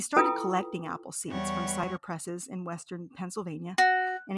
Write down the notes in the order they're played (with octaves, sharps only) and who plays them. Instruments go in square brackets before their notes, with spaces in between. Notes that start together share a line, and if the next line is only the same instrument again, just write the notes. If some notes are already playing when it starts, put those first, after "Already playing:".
[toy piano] E4 F4 A4 B4 G5 D#6
[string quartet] E2 G3 C#5 F#5 C#6
[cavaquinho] F#4